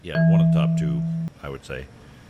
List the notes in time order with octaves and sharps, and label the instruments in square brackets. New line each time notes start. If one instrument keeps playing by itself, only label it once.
[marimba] E3